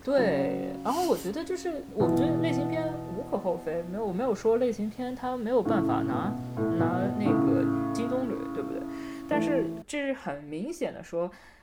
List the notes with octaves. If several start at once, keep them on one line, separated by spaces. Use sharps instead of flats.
C#3 F#3
B2 E3
A2 C#3
B2
A2
B2
B2
A2 C#3
E3 A3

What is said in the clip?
对，然后我觉得就是我觉得类型片无可厚非，没有我没有说类型片它没有办法拿拿那个金棕榈，对不对？但是这是很明显的说，